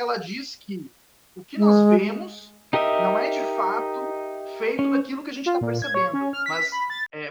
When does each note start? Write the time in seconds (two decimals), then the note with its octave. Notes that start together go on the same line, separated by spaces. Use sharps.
1.57 G#3
2.73 D#4 G4 A#4 D#5 E5
4.79 C#4
5.46 F4
5.61 A#2
5.82 G#6
5.94 C#5
6.14 C#4
6.33 F6
6.46 B6
6.72 B5
6.90 A6